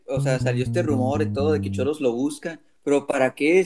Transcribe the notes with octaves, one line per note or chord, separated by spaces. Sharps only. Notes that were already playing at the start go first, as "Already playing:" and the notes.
C#3
B2
A#2
A2
G#2
G2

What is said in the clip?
O sea, salió este rumor y todo de que Choros lo busca, pero ¿para qué?